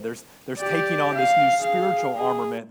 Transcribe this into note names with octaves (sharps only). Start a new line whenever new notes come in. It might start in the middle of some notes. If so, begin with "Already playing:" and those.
G4 D5
F5
G#4 F5
G#4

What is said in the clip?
There's, there's taking on this new spiritual armament